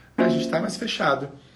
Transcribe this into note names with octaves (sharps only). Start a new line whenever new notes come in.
A#3 C#4 F4 F#4 C5 E5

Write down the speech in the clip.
a gente está mais fechado,